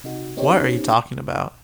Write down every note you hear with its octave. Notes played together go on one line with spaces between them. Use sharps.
C3 D#4 F#4
B3 C#4 D#4 G4 C5 C#5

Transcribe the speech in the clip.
what are you talking about?